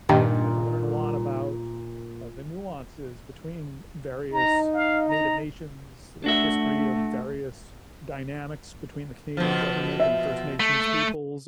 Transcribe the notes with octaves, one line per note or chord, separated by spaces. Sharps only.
G2 A#2 D#3
D#4 A#5
F5
A#5
A3 D4 F#4 E5
B2 F3
E5
A3